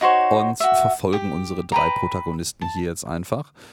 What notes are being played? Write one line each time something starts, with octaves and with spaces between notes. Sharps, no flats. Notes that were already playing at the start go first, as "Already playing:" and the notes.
D#4 F#4 C5 C#5
F#4 E5
G4 G5
B4 G5 A#5
A5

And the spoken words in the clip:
und verfolgen unsere drei Protagonisten hier jetzt einfach.